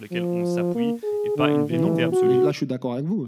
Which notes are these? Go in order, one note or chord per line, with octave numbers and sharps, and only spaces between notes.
F3
A#3
G#4
D3
E3
F#4